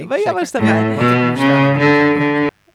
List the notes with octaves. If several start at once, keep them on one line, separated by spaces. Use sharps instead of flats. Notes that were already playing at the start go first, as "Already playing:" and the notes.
A2
B2
C#3
D3
D3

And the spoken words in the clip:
Maar jij zeker. was daarbij. Ja, want ik moest daarna nog met jou werken.